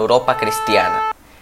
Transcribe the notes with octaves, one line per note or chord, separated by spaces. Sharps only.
A4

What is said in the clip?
Europa cristiana.